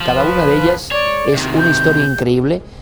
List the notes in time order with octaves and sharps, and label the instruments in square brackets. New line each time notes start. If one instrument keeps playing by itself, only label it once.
[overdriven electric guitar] F3
[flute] B4
[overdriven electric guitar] C#5 [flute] D5
[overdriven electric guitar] C3 D#3
[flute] G6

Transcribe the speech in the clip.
Cada una de ellas es una historia increíble,